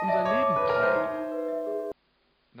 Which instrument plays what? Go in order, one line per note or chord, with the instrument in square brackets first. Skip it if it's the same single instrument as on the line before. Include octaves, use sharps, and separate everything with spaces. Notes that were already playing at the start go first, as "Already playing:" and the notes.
Already playing: [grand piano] D#5 [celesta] A5
[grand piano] D5 [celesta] E5
[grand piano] C#5 [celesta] D6
[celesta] D6
[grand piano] B4 [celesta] C#5
[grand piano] A#4
[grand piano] C5 [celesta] E5
[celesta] D#4
D#4
B4
E5
G#4